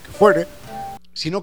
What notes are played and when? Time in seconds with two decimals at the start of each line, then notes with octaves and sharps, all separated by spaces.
0.14 D4
0.63 C3 A3